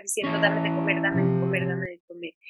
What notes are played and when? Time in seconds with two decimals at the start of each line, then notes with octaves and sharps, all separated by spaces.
0.24 E3 C#4 E4
1.13 C3 F3